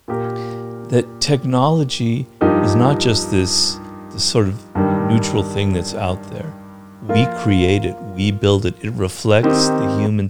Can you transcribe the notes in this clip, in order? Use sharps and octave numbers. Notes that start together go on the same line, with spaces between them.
A#2 A#3 G4 A#4
G2 F3 D#4 G4 A#4
G2 D#3 G3
F3 A#3 F4 A#4
D#3 C4 D#4 G4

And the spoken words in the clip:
that technology is not just this this sort of neutral thing that's out there. We create it, we build it. It reflects the human